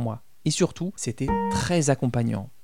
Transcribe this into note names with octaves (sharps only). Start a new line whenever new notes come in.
G3 A#4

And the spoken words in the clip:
moi. Et surtout, c'était très accompagnant.